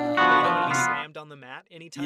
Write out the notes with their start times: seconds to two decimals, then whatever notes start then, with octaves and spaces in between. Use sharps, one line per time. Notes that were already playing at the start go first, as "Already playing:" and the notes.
Already playing: D4
0.17 F3 B3 F#4
0.44 F3
0.71 B3 F4